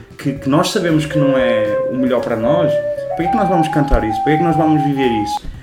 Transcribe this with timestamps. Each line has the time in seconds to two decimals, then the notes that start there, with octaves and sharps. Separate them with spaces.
0.26 C#5
1.12 C5
1.97 C#5
2.40 D5
2.83 D5
2.96 C#5
3.11 F#5
3.25 G5
3.68 G#5
4.10 G5
4.95 G#5